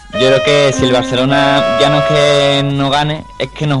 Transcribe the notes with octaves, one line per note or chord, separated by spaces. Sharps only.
D#5
C4
C#5 E5